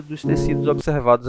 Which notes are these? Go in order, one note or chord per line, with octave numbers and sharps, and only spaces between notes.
C#3 F3 A3 C#4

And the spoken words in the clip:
dos tecidos observados